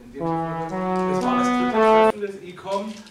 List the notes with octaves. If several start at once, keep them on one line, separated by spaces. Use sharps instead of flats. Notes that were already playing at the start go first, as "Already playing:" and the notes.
E3
F#3
B3
A3